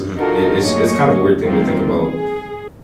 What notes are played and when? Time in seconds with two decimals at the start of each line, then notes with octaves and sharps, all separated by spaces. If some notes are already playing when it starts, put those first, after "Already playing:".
0.18 D4 D#4 F4 F#4 A4 A#4
0.61 F#2 A2 A#3 G#4 C#5 D#5
1.42 D#3 G3 A3 A#3 C4 F4
1.99 G#4